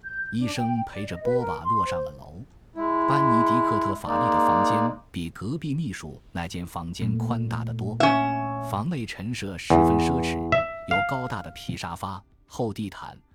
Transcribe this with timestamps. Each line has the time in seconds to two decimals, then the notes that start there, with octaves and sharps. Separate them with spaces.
0.04 G6
0.38 D4
0.57 G5
0.91 D5
1.08 D#5
1.23 B4
1.39 A#4
1.61 C6
1.84 C5
2.76 G#3 E4
4.06 G#3 A#3 D#4 D5
7.02 A#2 A3
8.00 C#4 E5
9.70 E2
10.52 E5
10.91 F5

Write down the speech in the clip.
医生陪着波瓦洛上了楼。班尼迪克特·法利的房间比隔壁秘书那间房间宽大的多，房内陈设十分奢侈。有高大的皮沙发、厚地毯